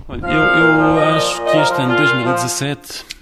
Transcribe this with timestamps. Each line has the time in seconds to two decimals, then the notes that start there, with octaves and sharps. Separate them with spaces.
0.23 F3 F5
0.41 A#2
0.60 A#2
0.77 F3
0.95 F3 D#5
1.15 A#2
1.33 A#2
1.45 D#5
1.51 F3
1.57 A#4
1.69 F3
1.88 A#2 F4
2.06 A#2
2.25 F3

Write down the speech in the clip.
Olha, eu, eu acho que este ano, 2017,